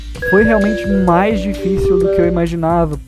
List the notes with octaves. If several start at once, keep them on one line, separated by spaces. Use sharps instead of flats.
B4 G#6
D5
F4
B4
D5
D4
G4
G4
D5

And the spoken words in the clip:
foi realmente mais difícil do que eu imaginava.